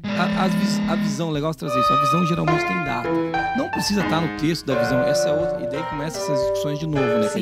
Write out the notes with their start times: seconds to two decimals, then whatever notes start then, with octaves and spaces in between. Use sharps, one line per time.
0.04 G#3 D5
1.65 D5 D#6
2.48 F4
3.04 E3
3.34 G5
3.73 A5
4.00 G#2
4.70 D3 F3 F#3
5.74 C4 A#4
6.14 G3
6.95 D4 G#4 A4 G#5